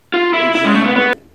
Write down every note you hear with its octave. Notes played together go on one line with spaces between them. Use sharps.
F4
E4
E4
G#3
A3
B3
B3